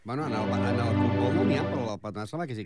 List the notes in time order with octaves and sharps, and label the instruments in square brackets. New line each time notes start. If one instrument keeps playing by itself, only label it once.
[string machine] G2 B2 D4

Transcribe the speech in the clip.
Bueno, en el, en el futbol no n'hi ha, però al Patronat sembla que sí